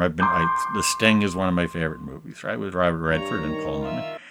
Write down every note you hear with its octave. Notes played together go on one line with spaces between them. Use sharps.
C6 D6 G6
G2 C#5 A#5
D#3
F4 E5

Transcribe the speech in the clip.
I've been, I, The Sting is one of my favorite movies, right, with Robert Redford and Paul Newman.